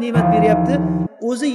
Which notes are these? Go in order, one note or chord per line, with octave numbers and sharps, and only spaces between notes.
D#2 E3 F3